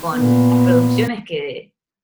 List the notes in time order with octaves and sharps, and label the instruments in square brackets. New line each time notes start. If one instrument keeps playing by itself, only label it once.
[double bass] A#2 B3